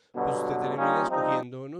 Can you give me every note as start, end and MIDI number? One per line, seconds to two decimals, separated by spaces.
0.15 0.75 43
0.15 0.75 47
0.15 0.75 50
0.15 0.75 54
0.15 0.75 59
0.78 1.05 55
0.78 1.05 58
0.78 1.05 61
0.78 1.05 63
0.78 1.05 65
1.10 1.39 53
1.10 1.39 55
1.10 1.39 60
1.10 1.39 63